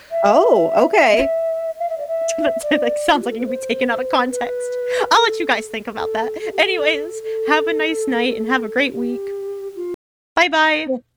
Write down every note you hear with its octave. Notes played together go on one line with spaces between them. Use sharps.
E5
E5
F5
E5
D5
E5
D5
F4
G4
A4
B4
C5
B4
A4
A4
A4
A4
G4
A4
A4
F4
G4
F4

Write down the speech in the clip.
Oh, okay. that like sounds like it could be taken out of context. I'll let you guys think about that. Anyways, have a nice night and have a great week. Bye bye.